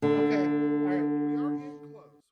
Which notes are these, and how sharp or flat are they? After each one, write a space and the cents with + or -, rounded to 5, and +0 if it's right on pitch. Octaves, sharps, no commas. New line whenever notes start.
D3 +0 A3 +40